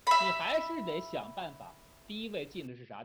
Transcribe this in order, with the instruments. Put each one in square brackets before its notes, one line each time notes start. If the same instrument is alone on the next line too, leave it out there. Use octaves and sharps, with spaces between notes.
[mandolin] E5 B5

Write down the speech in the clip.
你还是得想办法。第一位进的是啥？